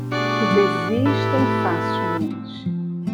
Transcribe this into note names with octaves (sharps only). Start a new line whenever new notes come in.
A3 D4 F#4 G#4 D5 C#6
E4 G4 A4 B4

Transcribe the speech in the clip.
que desistem facilmente.